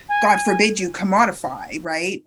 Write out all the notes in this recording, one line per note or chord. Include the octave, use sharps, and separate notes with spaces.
G#5